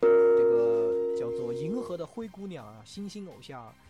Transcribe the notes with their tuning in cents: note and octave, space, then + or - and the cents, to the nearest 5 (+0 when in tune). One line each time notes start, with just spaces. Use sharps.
C#4 -5 F4 +45 A#4 +0